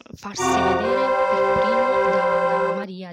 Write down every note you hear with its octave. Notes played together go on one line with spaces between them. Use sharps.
F2 C3 F3 F#4 A#5 D6
G3 C5